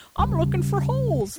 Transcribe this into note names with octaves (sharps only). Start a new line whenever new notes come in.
D#2 C#3 G3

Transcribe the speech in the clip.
I'm looking for holes.